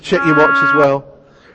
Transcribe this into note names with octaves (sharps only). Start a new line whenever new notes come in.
C#4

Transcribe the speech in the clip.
check your watch as well.